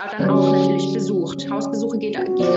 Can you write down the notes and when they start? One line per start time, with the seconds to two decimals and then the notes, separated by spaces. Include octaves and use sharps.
0.19 D3 F#3 G3 C#4 B4 D5
1.39 C#4
2.14 B3 F#4
2.40 F3 D5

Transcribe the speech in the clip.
auch dann auch natürlich besucht. Hausbesuche geht, gingen